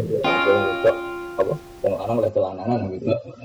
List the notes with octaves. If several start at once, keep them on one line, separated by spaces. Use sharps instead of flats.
C#4 F4 D#5 G5 D#6 D7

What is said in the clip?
Saya wong wedok apa? Wong lanang oleh celananan gitu.